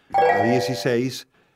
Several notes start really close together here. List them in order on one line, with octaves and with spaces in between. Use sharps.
G5 D5 B4 G#5 F5